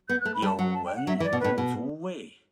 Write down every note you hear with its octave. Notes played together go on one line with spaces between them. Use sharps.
B3 G6
A3 F#6
B5
G3
A5
F#3 F#5
A5
G5
F#5
F#3 E5
E3 E5
D5
B2
A2 B4
B2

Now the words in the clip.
有文不足畏，